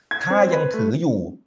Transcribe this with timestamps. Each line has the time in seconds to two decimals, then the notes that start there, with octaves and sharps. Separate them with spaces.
0.11 G#6
0.30 C4
0.53 B4
0.73 A3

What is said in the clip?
ถ้ายังถืออยู่